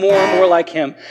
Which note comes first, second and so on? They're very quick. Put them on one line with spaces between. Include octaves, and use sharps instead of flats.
F2 C3 G#2